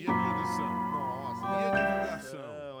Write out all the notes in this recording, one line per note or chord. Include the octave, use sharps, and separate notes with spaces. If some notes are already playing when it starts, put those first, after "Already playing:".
G#1 F#2 A#2 A#5 B5 D6 B6
G3 G5 D6
C#2 E5 G6 E7